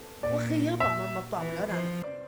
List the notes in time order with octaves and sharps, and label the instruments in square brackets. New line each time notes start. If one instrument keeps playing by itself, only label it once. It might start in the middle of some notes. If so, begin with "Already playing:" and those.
[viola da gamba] A#2 [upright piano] D5
[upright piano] E5
[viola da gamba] E3
F3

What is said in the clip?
我很想帮忙嘛，帮不了他们？